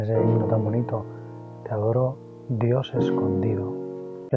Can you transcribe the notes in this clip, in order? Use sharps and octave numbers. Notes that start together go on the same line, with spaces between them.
A#2 F3 A3 D#4 A#4
C#3 F#3 A#3 C#4